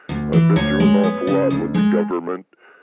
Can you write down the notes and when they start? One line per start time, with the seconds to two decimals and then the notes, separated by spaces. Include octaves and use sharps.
0.09 D2
0.33 E3
0.56 D2 C#5
0.80 G#3
1.03 B3
1.27 C#3
1.50 D2
1.74 G#3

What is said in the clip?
I've been through an awful lot with the government.